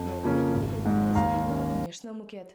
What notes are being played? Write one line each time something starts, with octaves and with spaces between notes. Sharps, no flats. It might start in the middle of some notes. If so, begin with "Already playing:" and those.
Already playing: F2
C#3 F3 A#3 C#4
G#1
G#2 G#3
D#2 F5 A#5
D#3 C#4